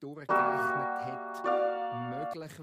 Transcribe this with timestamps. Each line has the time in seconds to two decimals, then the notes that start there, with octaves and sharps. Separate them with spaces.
0.29 G3 A#3 F#4 E5
1.44 F#4 D5 F5